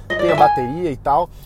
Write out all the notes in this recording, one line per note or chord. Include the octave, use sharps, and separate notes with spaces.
D#5
D5
E5
G#5